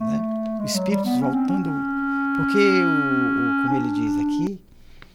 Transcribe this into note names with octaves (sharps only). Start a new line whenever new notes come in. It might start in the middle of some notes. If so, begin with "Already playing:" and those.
Already playing: A3
G#3
F#3
G3
B3
C#4
C4
C#4
D4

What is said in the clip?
né? Espíritos voltando, porque o, o, como ele diz aqui,